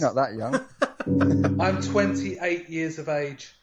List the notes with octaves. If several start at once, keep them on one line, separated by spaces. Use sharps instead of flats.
G2 C#3 F#3